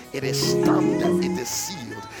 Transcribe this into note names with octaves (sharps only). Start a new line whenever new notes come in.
C#3
F3 G#3 C4 F4
C#3 D#4
F3 G#3 C4
F#2 F4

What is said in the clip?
It is stamped, it is sealed,